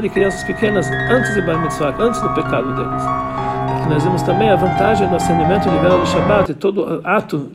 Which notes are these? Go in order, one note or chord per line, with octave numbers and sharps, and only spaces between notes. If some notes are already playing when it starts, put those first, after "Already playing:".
Already playing: C2
C2 A#6
C3 A#6
G#6
A#6
C2 G#6
G6
C2 C#6
C3 D#6
C#6
C3 F6
D#6
C2
C#6
C3 G#5
A#5
D#3
G#5
G1 G5
F5
F2 G5
F2 G5
D#5
D#3 C#5
C5
G1 C#5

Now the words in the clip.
de crianças pequenas antes de Bar Mitzvah, antes do pecado deles. Aqui nós vemos também a vantagem do acendimento de vela do Shabat e todo ato,